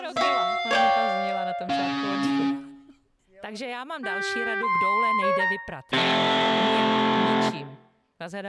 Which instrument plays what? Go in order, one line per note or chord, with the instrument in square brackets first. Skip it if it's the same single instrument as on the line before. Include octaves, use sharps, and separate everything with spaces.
[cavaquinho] F#4 E5 [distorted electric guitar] F5
[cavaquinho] C#5 D5 G5
[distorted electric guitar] C#4 F5
[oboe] G4
C6
C#5
A#5
[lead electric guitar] C3 A3